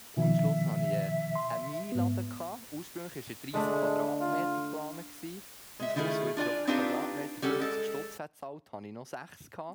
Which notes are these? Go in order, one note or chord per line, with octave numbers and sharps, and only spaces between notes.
B2 D#3 F3 E5
C6
G#2 B3
D3 G#3 A3 D4
F4
G#3 E5
D#3 A3 E4 F4 G#4
D4 F4 D5 G#5
C4 D4 D#4 F4 G4 B4
G3 C#4 A4 F#5
G#3 A4